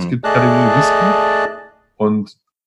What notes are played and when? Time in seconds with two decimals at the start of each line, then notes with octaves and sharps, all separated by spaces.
0.24 A3 G#4 D5 D#5 A5 F#6